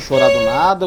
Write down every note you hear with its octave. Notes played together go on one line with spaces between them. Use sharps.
C#5